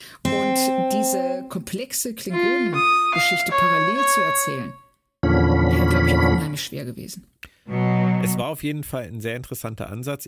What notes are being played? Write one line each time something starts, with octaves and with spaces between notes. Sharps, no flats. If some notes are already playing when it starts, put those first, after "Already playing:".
C4
F4
D#6
F5
C#5
C#5
E2 A#2 D3 F3 C#4 B5
B2 F#3